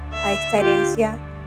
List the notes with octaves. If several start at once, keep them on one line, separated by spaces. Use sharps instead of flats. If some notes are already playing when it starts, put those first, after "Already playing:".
E5
F4 G4